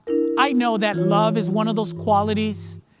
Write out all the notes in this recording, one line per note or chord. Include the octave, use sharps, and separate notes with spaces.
D4 E4 A#4
E3 F4 C#5
G2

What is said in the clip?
I know that love is one of those qualities